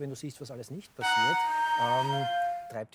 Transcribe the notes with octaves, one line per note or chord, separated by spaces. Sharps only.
F#5 A#5
G6
F5